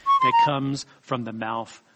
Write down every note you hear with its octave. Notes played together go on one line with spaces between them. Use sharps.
C#6
C6
A#5